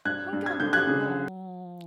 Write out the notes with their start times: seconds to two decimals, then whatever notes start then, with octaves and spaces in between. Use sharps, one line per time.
0.05 G2 F#6 G#6
0.33 G2
0.46 G#6
0.60 D3 G6
0.73 F#6 G#6
0.87 C#3